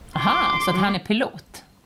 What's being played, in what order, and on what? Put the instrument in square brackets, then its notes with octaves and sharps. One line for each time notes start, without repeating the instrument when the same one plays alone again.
[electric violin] C6 D6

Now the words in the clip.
Aha, så att han är pilot?